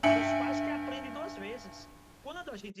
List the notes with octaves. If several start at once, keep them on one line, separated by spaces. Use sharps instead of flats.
G2 E5 G5 G#5 C#7 F#7